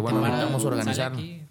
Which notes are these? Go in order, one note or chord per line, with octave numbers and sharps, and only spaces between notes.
A2
B2
D#2
A2
C#2
D1